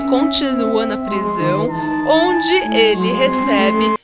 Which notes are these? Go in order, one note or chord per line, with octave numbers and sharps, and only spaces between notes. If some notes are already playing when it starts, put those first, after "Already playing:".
Already playing: C#4 E5
C#4
C4 E5
G#3 C6
G#3
D#3
E3
D#4 A5
E4 G#5
E4
A3
G#3
F#3 C6
G#3
C4
C#4
A3
A3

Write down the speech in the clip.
continua na prisão, onde ele recebe